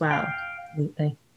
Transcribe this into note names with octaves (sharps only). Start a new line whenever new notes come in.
F5 G5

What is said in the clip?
well Absolutely.